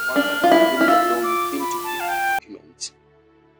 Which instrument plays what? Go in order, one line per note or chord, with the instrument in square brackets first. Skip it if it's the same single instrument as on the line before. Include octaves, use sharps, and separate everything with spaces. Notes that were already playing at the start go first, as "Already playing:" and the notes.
Already playing: [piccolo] F6
[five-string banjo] D4
F4
E4
[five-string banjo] E4 [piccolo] F6
[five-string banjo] F4 [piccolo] E6
[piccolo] D6
B5
A5
F5
G5